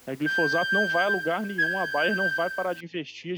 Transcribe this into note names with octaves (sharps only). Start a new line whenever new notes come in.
G6
G#6
G6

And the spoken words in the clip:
A glifosato não vai a lugar nenhum, a Bayer não vai parar de investir, a